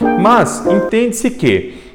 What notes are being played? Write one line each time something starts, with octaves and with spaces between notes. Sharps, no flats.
A#3 D4 G#4 G5
D#4 F4 C5